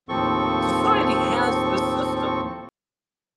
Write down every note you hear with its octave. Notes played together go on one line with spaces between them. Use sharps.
D#2 A2 F3 C4 A4 C#6